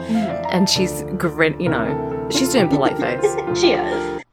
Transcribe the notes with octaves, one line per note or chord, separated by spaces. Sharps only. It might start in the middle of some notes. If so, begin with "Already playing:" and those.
Already playing: F2 E3 C5
F5
E5
D5
A#5
A5
D2 D3 F3 D5
D2 C3 E3 A#4
A4
A4
F4
A4
D2 D3 F3 G4
A4
A#4
C5
F4
G4
D2 D3 F3 F4
G4
A4
A#4